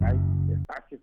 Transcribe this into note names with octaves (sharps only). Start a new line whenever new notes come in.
F#1